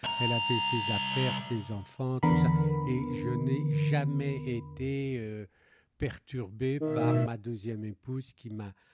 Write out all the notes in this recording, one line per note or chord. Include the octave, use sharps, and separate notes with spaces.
C2 A#5
E2 D3 B3 A#4 B5
B2 D#3 E5